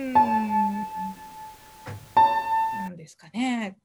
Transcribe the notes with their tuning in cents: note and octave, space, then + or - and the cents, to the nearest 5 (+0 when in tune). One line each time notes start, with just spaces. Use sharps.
A5 -25
A5 +20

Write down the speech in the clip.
うん。なんですかね。